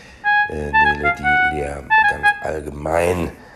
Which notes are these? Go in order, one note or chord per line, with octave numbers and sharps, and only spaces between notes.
G#5
A5
G#5
F5
F#5
A5
G#5
G#5